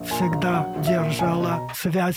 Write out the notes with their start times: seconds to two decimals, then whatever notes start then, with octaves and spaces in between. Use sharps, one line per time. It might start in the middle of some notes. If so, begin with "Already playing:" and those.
Already playing: A#1
0.10 A#2 G#5
0.21 A#5
0.32 A#1
0.53 F#3 F#5
0.76 A#1
0.87 E5
0.98 A#2
1.19 C#2 G#5
1.40 B2
1.52 A#5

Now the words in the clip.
всегда держала связь